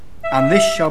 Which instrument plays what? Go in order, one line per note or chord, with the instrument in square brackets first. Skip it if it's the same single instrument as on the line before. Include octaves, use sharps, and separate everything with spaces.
[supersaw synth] E5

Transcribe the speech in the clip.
and this shall